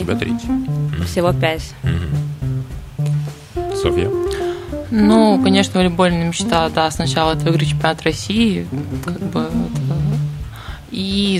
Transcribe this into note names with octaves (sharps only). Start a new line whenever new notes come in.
A#3
A#3
C4
D3
C3
C3
D3
C3
D3
F4
G4
F4
G4
F4
G4
F4
D4
D4
F4
D4
C4
G3
A#3
C3
D3
C3
D3
C3
F3
G3
A#3
A#3
D3
C3
D3